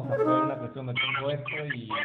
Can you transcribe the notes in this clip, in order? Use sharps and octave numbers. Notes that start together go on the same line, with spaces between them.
C#4
C#5
A4
D#4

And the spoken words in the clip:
O sea, fue una cuestión de tengo esto y